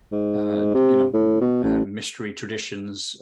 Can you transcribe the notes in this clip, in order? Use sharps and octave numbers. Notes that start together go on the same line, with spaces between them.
G#2
C3
A2
B2
A1